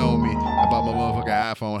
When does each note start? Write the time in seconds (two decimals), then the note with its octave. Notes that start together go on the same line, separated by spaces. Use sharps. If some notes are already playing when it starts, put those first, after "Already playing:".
Already playing: D#2 D#3 G#3 A#5
0.22 B5
0.35 A#5
0.46 A5
0.57 G#5
0.92 F#5
1.28 F#5